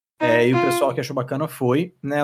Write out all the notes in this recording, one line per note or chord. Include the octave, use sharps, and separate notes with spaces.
D#4
F4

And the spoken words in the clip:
É, e o pessoal que achou bacana foi, né?